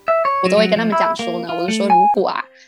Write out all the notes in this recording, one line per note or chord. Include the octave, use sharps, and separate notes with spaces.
E5
C#5
F#3
F#3
F3
E4
A#3
F4
A3
G#5